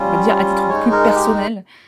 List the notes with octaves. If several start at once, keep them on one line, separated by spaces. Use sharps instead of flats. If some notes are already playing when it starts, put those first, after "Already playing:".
Already playing: G3 C#4 F4
G#3 D#4 C#5
A#4
G4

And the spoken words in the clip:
On va dire à titre plus personnel